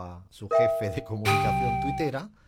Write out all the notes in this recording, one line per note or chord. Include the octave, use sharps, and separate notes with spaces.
A#4 E5 G5
G#2 D3 G4 G5 D#6
C2 C3 F#3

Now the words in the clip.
a su jefe de comunicación tuitera,